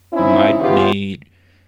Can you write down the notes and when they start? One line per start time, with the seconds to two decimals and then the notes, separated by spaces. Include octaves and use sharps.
0.13 C4 C#4 D#4 E4
0.60 C#3 E3 B3 F4 G4